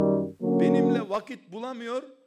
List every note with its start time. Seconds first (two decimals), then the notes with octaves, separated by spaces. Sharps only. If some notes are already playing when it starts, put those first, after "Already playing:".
Already playing: F#2 D#3 G3
0.41 D3 F#3 A#3 C#4